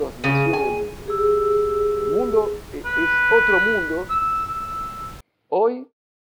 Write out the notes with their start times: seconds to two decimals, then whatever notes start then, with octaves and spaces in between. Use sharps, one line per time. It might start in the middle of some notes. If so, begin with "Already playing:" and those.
0.24 C#3 G#4 D#7
0.53 G#5
1.06 G4 G#4 E6
2.85 B4
4.10 E6
4.53 E6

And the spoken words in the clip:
las naciones del mundo. El mundo e, es otro mundo. Hoy,